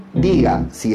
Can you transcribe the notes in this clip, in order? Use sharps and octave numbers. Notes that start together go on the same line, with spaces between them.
C2 C3 E3 B3